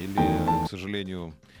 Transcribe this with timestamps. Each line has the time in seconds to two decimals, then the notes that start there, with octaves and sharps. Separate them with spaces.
0.18 E2 D#3 A3 G5
0.48 A5